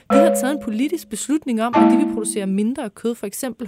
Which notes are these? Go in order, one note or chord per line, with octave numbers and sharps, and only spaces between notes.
G#3 B4 C#5 F5
G#3 A#3 E4 D#5 A5 D6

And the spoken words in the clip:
De har taget en politisk beslutning om, at de vil producere mindre kød, for eksempel